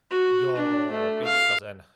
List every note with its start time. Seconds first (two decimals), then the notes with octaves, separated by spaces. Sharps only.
0.11 F#4
0.56 D4
0.91 A3
1.24 F5